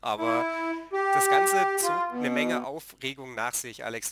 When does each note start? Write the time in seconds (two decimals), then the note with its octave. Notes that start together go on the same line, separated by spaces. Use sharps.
0.18 E4
0.93 G4
1.83 F4
2.09 B2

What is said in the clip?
Aber das Ganze zog eine Menge Aufregung nach sich, Alex.